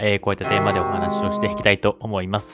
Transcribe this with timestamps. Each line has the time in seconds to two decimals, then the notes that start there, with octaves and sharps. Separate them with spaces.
0.44 C3 D#3 F#4
0.82 G#3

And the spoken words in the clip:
えー、こういったテーマでお話をしていきたいと思います。